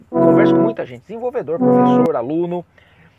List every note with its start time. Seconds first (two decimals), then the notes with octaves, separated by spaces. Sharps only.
0.13 C#3 F#3 B3 E4
1.59 C#3 F#3 B3